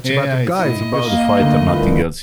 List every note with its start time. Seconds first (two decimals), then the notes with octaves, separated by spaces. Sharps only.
0.59 E4 D#5
1.03 A#3
1.39 D2 F#4 A#4
1.69 C2 F4 B4 F5